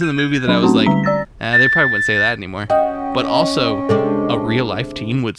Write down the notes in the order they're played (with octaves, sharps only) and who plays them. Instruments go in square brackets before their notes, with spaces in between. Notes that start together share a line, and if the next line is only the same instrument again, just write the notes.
[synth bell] G6 D#7
G6 G#6
F#3 D4
A3 C4 C#4 D#4 F#4
D3 G3 A#5 B6
D5 E6 A6 A#6
[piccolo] A6
[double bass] C#4 [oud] F#4 [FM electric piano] D#5 G5
[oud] C3 G#3 D4 [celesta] A4